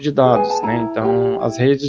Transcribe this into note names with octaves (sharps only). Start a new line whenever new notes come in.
G#4 B4
G#5
A5
E4 A#5
G4 A#4
E4